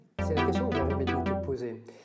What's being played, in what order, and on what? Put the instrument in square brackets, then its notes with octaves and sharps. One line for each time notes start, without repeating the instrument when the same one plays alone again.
[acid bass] F2 [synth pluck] G3
[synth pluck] B3 E4 G4
G3
B3 E4 G4
[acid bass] E2
[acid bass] F2 [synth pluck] G3
[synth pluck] B3 E4 G4
G3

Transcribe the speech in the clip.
C'est la question que j'avais envie de te poser.